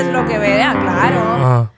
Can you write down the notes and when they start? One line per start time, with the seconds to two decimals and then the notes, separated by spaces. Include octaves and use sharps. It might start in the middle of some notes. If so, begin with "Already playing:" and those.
Already playing: C#3 F3
0.18 D#2
0.47 C4
0.75 G2
1.03 F3